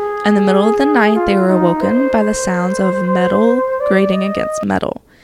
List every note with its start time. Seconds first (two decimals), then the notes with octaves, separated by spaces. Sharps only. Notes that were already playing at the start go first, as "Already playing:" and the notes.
Already playing: G#4
1.16 F4
1.48 D#4
1.82 C5
3.80 D5
4.12 D#5